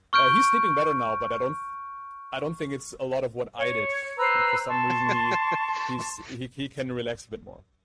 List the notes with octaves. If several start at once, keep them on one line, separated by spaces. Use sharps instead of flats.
C#6 F6 G6 D7
C#5
B4 C5 A#5 E6
A5 C6 C#6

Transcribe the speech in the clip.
Uh, he's sleeping better now, but I don't. I don't think it's a lot of what I did. For some reason, he he's he, he can relax a bit more,